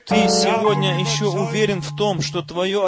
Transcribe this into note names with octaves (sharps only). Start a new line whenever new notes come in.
F#3 G#3 F#4 A4 D5 F5
D3 G#5 C6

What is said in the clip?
ты сегодня еще уверен в том, что твое